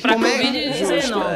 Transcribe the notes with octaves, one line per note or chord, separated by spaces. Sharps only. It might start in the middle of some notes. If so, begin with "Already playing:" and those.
E4 F#4
B3 C#4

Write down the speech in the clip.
para Como é- Covid-19.